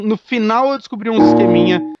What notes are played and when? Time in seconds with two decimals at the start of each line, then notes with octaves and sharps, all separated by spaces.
1.18 A#2 D#4 G#5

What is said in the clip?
No final eu descobri uns esqueminha